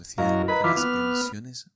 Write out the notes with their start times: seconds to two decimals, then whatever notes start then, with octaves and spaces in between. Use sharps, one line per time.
0.18 F#2 E4 A#4 D#5 F5
0.48 A#4 B4 D#5 A#5 B5
0.64 E3 F4 D6 B6
0.77 B3 F6